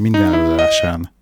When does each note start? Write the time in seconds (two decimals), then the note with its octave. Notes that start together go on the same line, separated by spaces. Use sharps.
0.14 D#4
0.33 E4
0.59 D#5